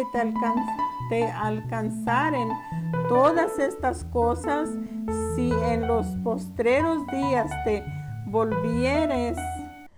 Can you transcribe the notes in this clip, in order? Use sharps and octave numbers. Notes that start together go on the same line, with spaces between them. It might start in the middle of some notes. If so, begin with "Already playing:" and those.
Already playing: B5
A3
B3 B5
B5
D4 A5
A5
D4 B5
B2
D4 A5
B2
B2
A3
B2 A5
B5
D4
B5
D4 A5
E3
B2 B4
B4
D4 D5
B4
D4 A4
D4
E2
E2
D4 B4
B3 A4
A3
A3
E2 A4
E3
E2 B4
B4
E2
F#5
F#3
F#2
D4
F#2
F#2 B5
B3
F#5
D3 B5
A5
D2
F#5
F#2
D3
A2
A2
E3 B4
E2
B3 E5
E2
D4 F#5
D4